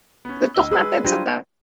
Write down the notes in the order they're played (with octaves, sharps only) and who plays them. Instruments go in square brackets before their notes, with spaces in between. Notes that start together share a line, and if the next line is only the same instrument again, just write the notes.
[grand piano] B3 C#4
[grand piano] D2 D#5 G7 [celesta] E6
[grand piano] G#3 B4 [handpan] G#4 [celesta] E6
[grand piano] F#3 [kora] G3 C5 [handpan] D4 F4 [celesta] G#6 A#6 D#7